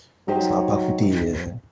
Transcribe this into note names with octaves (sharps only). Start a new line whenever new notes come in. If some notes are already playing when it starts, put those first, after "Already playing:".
F#3 D#4 G4 C5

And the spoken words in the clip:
ça va pas coûter,